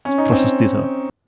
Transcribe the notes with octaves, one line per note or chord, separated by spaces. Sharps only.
C#4
D#4
C4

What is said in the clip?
प्रशस्तै छ।